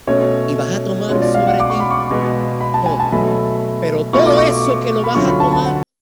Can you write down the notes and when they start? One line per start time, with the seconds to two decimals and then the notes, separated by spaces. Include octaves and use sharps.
0.07 B2 A3 C#4 C#5
1.09 B2 G#3 C#4 F4 C#5
1.22 D5
1.34 F5
1.47 F#5
1.60 D6
1.70 C#6
1.80 B5
1.90 C#6
2.11 B2 G#3 B3
2.61 B5
2.74 A5
2.86 G#5
3.00 A5
3.12 B2 F#3 A3 B5
4.13 B2 A3 F4 C#6
4.26 D6
4.37 C#6
5.04 B5
5.14 D2 D3 F#3 C#4 F4 C#6
5.27 B5
5.40 A5
5.53 A5
5.65 F#5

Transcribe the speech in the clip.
y vas a tomar sobre ti todo. Pero todo eso que lo vas a tomar,